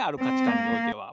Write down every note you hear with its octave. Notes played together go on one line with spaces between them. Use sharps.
C4
A#3